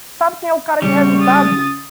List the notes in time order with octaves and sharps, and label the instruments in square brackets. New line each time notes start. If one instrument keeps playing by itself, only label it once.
[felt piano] C#3 [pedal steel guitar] G3 [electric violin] C#6
[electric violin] D#6 A6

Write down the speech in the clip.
Sabe quem é o cara de resultados?